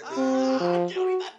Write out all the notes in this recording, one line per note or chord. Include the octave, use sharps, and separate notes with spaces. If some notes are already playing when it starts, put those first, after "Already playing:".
C4
F3
F#4